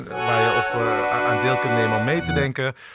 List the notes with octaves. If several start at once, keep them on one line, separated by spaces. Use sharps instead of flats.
F#4 A4 C#5 F#5 G#5
D4 F#4 B4
E2 A#2 F#5